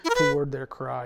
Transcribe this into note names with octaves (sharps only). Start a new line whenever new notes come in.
E4
A#4
B4